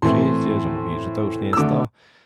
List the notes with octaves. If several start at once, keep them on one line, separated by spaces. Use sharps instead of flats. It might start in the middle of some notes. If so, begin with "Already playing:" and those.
A2 E3 A3 C4 C6
E6
D3 A3 D6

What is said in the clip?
przyjeździe, że mówili, że to już nie jest to,